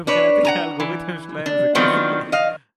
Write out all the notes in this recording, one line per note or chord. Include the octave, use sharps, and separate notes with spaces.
D4 B4 C#5
F#5 G#5 A#5
E3
D4
D#3 F3 F#3 B3 C4 D4
D#5 F5